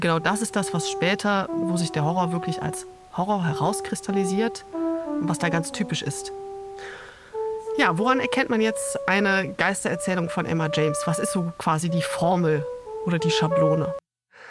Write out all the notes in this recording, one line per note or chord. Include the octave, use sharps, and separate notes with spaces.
G4
G4
E4
F#4
G4
G4
E4
D4
C#4
B3
G4
A4
A4
B4
C#5
D5
D5
D5
C#5
B4
A4
A4
C#5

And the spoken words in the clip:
genau das ist das, was später, wo sich der Horror wirklich als Horror herauskristallisiert, was da ganz typisch ist. Ja, woran erkennt man jetzt eine Geistererzählung von Emma James? Was ist so quasi die Formel oder die Schablone?